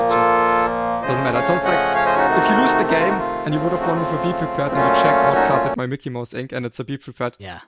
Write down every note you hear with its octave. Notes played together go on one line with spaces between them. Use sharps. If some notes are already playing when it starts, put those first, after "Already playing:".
Already playing: A#2 F3 A#3
F4 A4
C#3 F3 A3 C#4 C5 D#5
C#5 F5
D#5 F#5
C#5 F5
C5 D#5
D#4 F#4
C3 D#3 A3
D#4
F4
D#4 F#4
F4
C#3 F3 A3 C4 F4
D#4 F#4
F4
A#2 F#3 A3 C#4 F4
D#4 F#4
F4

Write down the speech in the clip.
It just doesn't matter. So it's like if you lose the game and you would have won with a be prepared and you check what card did my Mickey Mouse ink and it's a be prepared, yeah,